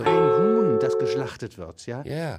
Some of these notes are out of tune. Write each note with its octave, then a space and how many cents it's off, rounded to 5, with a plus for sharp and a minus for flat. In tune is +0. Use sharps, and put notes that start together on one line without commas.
F#4 +5 A4 +0 C5 +45